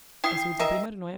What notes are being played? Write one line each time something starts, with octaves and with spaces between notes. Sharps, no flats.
E4 G5 D#6 C7
A#4 D#5 E5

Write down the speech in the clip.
A saúde está primeiro, não é?